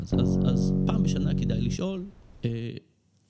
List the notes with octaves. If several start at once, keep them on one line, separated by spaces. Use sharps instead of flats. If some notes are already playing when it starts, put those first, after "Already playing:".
F#1 F#2